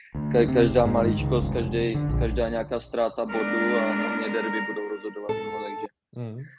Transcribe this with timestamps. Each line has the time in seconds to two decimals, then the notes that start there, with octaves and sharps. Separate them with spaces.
0.15 D2
0.48 C3
0.63 F#1
0.85 G#2
1.01 D#3
1.18 C#2
1.41 F1
1.95 D3
2.09 A#1
3.29 G#3 B3 D4 A#4 A#5
5.29 A4